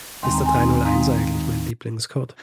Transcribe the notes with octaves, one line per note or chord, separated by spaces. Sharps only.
D#2 D#3 G#3 C4 D#4 C6
A#5
G#5 C6
D#2 D#3 G#3 C4 D#4
D#3 G#3 C4 D#4 F5 A#5